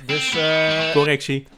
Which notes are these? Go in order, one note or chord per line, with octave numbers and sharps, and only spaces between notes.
C4
B3
G3
A3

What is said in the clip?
Dus eh Correctie.